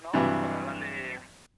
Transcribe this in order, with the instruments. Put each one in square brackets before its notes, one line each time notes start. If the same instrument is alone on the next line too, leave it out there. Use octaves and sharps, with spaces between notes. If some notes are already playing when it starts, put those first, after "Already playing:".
[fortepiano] G2 C3 E3 F#3